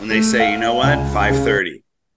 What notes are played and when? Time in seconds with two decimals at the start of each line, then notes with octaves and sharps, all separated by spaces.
0.11 A3
0.40 F5
0.83 C#2
1.30 C#3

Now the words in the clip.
When they say, you know what, 5:30,